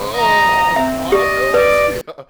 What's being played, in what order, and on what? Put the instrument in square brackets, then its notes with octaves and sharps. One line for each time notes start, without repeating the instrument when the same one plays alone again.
[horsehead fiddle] D#5 A#5
[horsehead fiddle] C4 [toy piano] E5
[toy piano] G4 [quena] D5 [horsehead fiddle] D#5
[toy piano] B4 [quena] D5